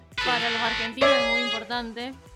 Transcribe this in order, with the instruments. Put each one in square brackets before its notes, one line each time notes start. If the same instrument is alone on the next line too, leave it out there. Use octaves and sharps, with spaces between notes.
[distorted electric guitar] A4 B4
[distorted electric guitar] G#4 [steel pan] C#5 D5 E5